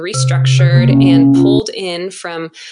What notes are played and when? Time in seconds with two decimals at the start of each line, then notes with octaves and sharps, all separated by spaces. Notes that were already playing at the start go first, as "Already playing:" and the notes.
0.14 C3
0.45 C3
0.59 C#3
0.75 A#3
0.89 C#4
1.05 C#4
1.35 F4